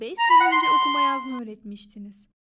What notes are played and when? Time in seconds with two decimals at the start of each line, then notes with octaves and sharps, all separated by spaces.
0.18 A#5
0.29 B5
0.41 F#5
0.52 C6
0.63 C6